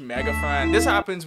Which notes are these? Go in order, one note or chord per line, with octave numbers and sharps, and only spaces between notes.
D#2 A3 D4 E5 A5 C#6
C4 E4 F5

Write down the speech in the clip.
mega fan, this happens